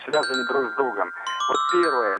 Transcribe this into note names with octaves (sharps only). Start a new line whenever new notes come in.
F6
G6
F6
C6
D6
E6
F6
G6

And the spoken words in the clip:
связанные друг с другом. Вот первое,